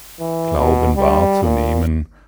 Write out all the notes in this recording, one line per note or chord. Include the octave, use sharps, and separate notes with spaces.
E3
B2
G3
A#2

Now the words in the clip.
glauben wahrzunehmen,